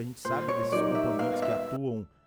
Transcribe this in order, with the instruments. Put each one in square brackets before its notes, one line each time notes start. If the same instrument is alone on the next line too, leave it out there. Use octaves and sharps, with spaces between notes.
[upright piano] A#2 [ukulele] C5
[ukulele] C#5
[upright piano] F#3 A#3 D#4 G4 [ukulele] D5
[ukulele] E5
[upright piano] B3 [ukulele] F5
[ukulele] E5